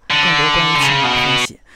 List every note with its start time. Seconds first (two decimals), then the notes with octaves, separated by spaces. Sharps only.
0.10 D3
0.76 D3
0.80 C#3
1.04 B2